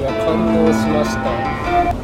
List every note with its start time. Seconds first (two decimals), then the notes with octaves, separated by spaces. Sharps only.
0.08 A3 E4
0.27 A2 E3
0.47 A3 E4
0.66 C3
0.85 F3 C4
1.05 C3
1.25 F3 C4
1.45 D3
1.64 F3 A#3 D4 F4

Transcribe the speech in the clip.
いや感動しました。